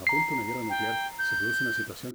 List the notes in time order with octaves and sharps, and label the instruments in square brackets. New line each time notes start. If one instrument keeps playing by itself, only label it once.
[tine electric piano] A#5 C7
[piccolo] G5
G6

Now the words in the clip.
a punto de una guerra nuclear, se produce una situación